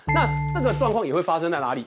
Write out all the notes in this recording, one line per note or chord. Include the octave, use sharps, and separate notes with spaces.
B1 D3 A5 C7